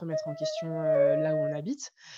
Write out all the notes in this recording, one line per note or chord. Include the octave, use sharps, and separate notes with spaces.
D#5
E5
D#5
E5
E5
D#5
C#5
D#5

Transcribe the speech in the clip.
remettre en question euh, là où on habite,